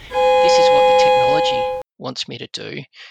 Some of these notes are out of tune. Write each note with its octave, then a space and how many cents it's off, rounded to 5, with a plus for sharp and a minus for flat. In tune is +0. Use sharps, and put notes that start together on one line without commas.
C5 -35 G#5 -5